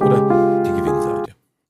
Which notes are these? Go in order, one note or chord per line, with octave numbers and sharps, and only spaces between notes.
C#3 G#3 G4
F4
G#4